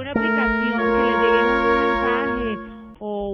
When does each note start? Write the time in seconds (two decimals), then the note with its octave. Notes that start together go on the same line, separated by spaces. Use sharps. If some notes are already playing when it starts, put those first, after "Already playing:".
0.15 A3 A#4
0.78 F4 A#4 C#5